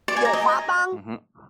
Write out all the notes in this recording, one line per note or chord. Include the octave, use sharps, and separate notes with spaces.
D5
G#5
A#5
D#5